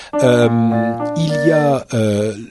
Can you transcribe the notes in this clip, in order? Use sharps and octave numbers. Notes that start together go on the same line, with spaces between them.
D4 D5
A#2 F5
A#2 D5
D4
A#3 D5
A#3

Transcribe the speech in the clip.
Euh, il y a euh,